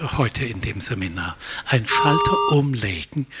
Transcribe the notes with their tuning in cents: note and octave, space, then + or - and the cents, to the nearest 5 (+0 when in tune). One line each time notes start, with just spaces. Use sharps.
G#4 -30 A#5 +0 D6 +0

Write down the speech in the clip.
heute in dem Seminar. Ein Schalter umlegen